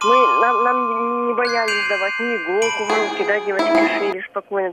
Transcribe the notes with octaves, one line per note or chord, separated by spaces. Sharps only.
A5 C6 D6 F6 D#7
F#6 G#6 C7
G6 C7 D7 D#7 F7 F#7
A5 B5 D7 F#7
G#4
E4
G#4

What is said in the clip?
Мы, нам, нам не боялись давать ни иголку в руки, да, девочки шили спокойно.